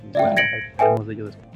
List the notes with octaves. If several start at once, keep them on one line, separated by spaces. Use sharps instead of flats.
D5 E5 G5
G#6 A#6 C#7 D7 F#7
A4 B4 E5 G5 G#5